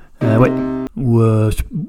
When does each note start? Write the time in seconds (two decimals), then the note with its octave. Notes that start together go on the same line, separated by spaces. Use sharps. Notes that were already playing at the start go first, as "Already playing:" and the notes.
0.21 C3 D#4
0.40 C3
0.58 C3